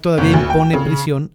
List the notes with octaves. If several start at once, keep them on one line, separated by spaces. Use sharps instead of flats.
F#1
D2
G5
C#3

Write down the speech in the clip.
todavía impone prisión